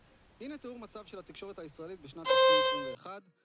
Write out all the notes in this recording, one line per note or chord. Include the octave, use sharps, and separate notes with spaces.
C5